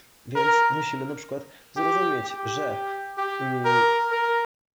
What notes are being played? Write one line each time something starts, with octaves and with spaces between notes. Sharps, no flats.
A#4
G4
G4
G4
A#4
A#4